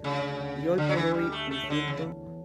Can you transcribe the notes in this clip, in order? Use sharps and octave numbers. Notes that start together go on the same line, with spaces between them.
C#3
D3
F#3
E3
G3
A3
A3
D3
C#3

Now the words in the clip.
Y hoy por hoy me siento